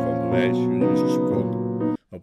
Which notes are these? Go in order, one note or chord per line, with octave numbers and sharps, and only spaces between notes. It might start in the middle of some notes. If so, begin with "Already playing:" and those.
Already playing: A#2 F3 C#4 F4
B2 F#3
C#3 F#3 B3 D#4
A#2 F#3
B3 D#4